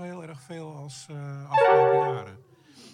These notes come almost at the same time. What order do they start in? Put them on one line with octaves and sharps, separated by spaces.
A5 C#5 A#4 F#5 G4